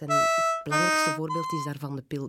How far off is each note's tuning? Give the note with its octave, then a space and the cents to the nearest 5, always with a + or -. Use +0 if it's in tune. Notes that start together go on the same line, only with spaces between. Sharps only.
E5 -5
D#4 +0
C6 -20